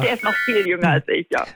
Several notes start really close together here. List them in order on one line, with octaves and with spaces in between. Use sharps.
C#7 F#6 A6 F6 B6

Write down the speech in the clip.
Der ist noch viel jünger als ich, ja.